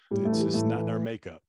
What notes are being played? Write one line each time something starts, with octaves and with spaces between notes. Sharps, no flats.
A2 G3
A3
E3
G3
A2 A3
E3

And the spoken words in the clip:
It's just not in our makeup.